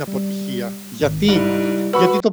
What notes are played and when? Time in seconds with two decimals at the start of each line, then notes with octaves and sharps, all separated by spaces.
0.08 G3
1.02 G#1
1.28 G#2 G3 E4
1.93 F#4 B4 B5 C#6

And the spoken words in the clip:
αποτυχία. Γιατί, γιατί το